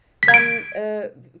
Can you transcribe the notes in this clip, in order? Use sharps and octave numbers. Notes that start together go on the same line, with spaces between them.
B6
G#6
D7